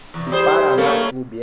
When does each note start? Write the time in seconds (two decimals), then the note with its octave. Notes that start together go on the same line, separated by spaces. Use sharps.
0.14 E2
0.32 G3 G#4 C5
0.78 A3 A#3 C#4 A4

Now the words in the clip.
do Paraná Clube.